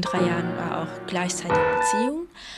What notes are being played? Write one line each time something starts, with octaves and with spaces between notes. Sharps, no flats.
C5 A#5 D6
A#2 D#3 F#3
F#1 D#2 D#3 B4 A5
A#5 A6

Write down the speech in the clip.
drei Jahren da auch gleichzeitig Beziehungen.